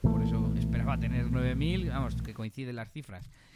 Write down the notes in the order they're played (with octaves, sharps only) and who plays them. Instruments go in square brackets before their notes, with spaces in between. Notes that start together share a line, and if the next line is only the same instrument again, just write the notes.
[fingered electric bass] B1 A#2 E3 A3